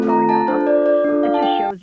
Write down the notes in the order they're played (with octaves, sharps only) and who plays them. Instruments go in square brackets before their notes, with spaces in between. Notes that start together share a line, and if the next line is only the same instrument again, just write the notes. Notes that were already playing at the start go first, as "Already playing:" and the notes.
Already playing: [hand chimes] A3 C4 F4 A4
A#5
A5
D4 F4 A4 C5
D5
D5
D4 F4 A4 D5
F5
A5
G5